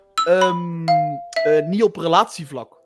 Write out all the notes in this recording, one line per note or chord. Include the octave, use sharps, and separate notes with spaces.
E6
B5
F5
E5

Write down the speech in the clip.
ehm, eh, niet op relatievlak.